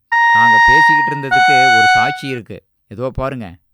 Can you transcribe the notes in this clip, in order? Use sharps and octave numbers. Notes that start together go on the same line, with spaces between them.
A#5
F#5